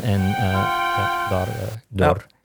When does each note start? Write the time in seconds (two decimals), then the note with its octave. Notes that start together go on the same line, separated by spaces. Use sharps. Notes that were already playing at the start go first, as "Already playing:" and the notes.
0.17 F#5 G5
0.54 F4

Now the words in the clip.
En eh, ja, daar door